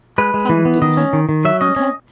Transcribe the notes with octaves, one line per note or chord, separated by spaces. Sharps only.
G#3 B4
G#3
E3
B3
D#3 D#5
C#4
D#3
D#3
F#3 E5
C#4 D#5
C#4